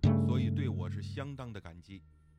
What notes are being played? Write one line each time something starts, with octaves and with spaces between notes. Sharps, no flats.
G2 C#3 A3